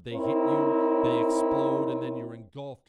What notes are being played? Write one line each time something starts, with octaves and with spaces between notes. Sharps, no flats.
C4 D#4 E4 A#4 C#5